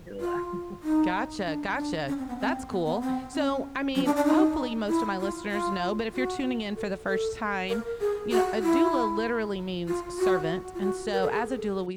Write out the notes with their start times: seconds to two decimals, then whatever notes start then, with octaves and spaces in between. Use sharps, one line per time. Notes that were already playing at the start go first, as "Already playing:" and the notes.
0.21 F4
0.83 D#4
1.46 D4
1.76 D4
2.08 C#4
2.18 C4
2.28 B3
2.39 C4
2.70 B3
2.86 B3
3.02 C4
3.33 C#4
3.95 C#4
4.06 D4
4.16 D4
4.26 D#4
4.88 E4
5.20 F4
5.51 F4
6.14 F#4
6.76 A4
7.07 A4
7.69 A#4
8.00 G#4
8.31 F#4
8.63 E4
9.88 F4
10.19 F#4
10.75 F4
10.81 F#4
11.13 A#4
11.22 A4
11.33 G#4